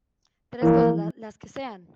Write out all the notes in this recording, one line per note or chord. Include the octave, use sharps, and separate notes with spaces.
E3 F3 A#3 E4